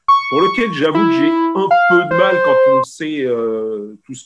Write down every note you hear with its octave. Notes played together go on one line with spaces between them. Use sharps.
C#6
E4
F5
C5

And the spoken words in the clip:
pour lequel j'avoue que j'ai un peu de mal quand on sait euh, tout ce